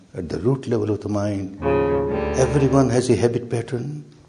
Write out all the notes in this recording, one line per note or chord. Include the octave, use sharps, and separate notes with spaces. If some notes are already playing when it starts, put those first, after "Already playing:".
D#2 A2 C#3 F3
D2 D3 G3